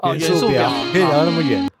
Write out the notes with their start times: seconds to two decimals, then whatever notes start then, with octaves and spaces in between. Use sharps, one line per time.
0.23 G#4
0.66 C#4
0.74 D#4
0.82 F4
0.97 D#4
1.12 C#4
1.26 A#3
1.41 C#4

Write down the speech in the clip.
哦，元素表可以聊到那么远。